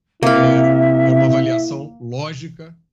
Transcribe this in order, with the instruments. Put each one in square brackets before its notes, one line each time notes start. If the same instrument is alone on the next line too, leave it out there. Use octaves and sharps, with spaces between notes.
[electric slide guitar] C3 [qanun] A#3 F5 [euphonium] E4 [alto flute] E5